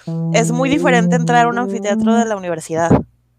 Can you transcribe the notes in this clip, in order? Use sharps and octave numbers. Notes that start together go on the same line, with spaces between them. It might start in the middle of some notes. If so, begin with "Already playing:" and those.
E3
F3
E3
G3
A3